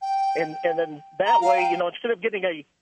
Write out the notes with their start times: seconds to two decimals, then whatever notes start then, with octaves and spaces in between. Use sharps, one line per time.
0.02 G5
1.26 A#5
1.41 F5
1.57 G5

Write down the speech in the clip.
and and then that way, you know, instead of getting a